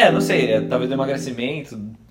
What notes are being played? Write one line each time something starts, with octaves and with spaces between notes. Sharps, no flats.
E3 B3 D4 G4